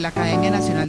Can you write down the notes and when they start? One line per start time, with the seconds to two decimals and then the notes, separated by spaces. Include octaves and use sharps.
0.16 A2 F#3 A3 E4 G4
0.32 D4 F#4